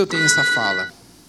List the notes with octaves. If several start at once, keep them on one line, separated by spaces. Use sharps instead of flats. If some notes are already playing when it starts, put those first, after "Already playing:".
F#6 B6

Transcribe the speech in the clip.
eu tenho essa fala